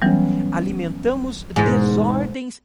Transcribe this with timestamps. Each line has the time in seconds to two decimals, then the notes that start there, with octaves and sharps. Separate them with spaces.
0.02 E3 F#3 G3 B3 C#4
1.56 E1 E2 G#2 B3 G#5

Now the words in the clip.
alimentamos desordens